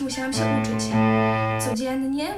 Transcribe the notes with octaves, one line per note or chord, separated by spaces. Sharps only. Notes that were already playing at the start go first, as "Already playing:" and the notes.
A2 A3
A2 A3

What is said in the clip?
musiałam się uczyć. Codziennie